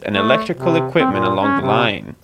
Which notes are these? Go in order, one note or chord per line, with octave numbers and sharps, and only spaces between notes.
A3
C3
C4
A#2
C#4
C3